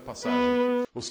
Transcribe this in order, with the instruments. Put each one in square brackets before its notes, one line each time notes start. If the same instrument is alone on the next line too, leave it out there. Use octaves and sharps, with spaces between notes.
[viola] B3 [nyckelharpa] B4